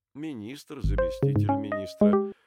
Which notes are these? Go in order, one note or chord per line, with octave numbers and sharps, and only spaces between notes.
G#1
C5
C#3
G#2
C#4
D#5
G#3
G4